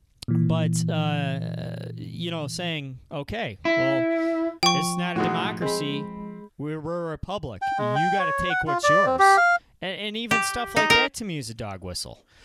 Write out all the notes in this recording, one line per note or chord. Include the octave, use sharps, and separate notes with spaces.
A#2 E3
E4
F3 G5 C#6
B1 A2 G#3 F#4
G#3 C4 B5
G5
G#3
G5
C#5
F#5
F4
D5
C4
G4
F5
G4
D#4
A#4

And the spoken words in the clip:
but uh, you know, saying, okay, well, it's not a democracy. We're, we're a republic. You got to take what's yours. And, and even stuff like that to me is a dog whistle.